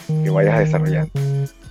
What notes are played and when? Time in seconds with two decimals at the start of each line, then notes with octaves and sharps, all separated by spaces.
0.09 D#3
1.15 C#3